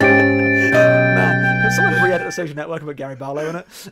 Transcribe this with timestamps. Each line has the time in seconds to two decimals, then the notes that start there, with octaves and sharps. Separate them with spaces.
0.01 G#2 C#4 G4 A6 D7
0.72 B1 D#5 G5